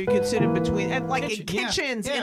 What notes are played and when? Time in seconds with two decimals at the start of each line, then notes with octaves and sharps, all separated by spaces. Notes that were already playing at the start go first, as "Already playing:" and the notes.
0.07 G#2 B4
0.36 E3 A#3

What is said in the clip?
You can sit in between, and like in Kitchen, yeah, kitchens yeah.